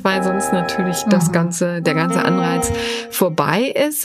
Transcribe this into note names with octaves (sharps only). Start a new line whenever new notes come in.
D#2 C4 E4 G#5
C4
A#3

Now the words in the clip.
weil sonst natürlich mhm. das ganze, der ganze Anreiz vorbei ist.